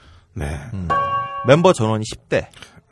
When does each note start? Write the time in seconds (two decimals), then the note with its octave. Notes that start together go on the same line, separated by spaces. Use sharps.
0.90 C#5 G5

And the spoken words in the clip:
네. 음. 멤버 전원이 10대.